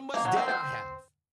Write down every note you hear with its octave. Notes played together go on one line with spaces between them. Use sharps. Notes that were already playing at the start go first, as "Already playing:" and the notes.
A#3
F#3
C4
C4